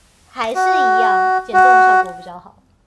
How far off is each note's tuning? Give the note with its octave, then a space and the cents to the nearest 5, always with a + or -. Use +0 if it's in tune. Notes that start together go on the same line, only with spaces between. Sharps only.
F#4 +15
F#4 +10